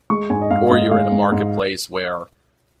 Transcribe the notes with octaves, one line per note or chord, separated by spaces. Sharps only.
G#3 C#6
G#2 G#5
D#5
G#2 F5
G#2 D#5
G#3 F5
G#2
G#2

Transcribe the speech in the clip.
Or you're in a marketplace where